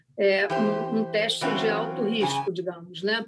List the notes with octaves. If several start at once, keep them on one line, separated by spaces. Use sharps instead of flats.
E3 G4 C5
E3 F#3 C4 C#4 F4
G2 C#3 G#5